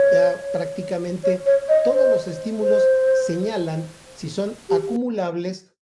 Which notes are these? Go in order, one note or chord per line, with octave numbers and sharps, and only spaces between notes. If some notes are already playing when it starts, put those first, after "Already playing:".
Already playing: C#5
C#5
C#5
D#5
C5
C5
G4